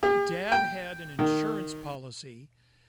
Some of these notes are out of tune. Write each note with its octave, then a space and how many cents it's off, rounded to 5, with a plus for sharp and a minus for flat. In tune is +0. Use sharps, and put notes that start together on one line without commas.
G4 +45
G5 +0
D#3 -10